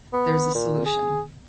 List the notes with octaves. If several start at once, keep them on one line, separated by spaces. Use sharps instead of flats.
B3
A#2
G#4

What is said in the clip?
there's a solution.